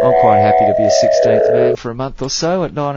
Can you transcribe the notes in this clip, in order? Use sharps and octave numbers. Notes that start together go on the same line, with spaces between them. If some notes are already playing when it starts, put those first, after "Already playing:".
Already playing: B4 C#5 E5
F#5
F#5
F#5
E5
D#5
E5
D#5
C#5
D#5
B4
G#4
A4
G#4
F#4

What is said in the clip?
I'm quite happy to be a 16th man for a month or so at nine